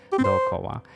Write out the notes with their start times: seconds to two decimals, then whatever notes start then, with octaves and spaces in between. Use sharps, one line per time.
0.12 G4
0.18 C4
0.24 C5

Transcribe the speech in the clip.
dookoła.